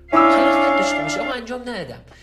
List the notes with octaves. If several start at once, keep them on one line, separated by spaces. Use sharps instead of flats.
C#4 D4 E4 F5 D6 E6